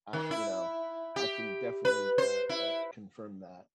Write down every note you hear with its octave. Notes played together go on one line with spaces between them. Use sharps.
D#3
E4
G4
B4
C5
E4